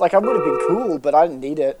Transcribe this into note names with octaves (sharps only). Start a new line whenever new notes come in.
F#4 A4 B4 A#5 D6 E6